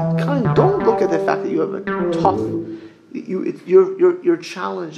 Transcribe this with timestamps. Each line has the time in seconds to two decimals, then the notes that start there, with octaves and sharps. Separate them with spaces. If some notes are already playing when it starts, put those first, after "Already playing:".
Already playing: E3
0.45 D3
0.57 D3
0.80 G3
1.87 G3
1.99 F3
2.11 E3
2.24 G2
2.35 A2
2.47 E3